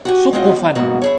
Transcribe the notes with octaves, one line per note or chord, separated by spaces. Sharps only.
F#4 G4 G#5
G#3 C4 C#4 F4 F#4 D#5
E2
E2 G#2 B2 A#3 F#4
E4 G#4 C#5